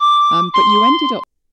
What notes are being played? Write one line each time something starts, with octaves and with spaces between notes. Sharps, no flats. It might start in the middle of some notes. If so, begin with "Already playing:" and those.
Already playing: D6
C6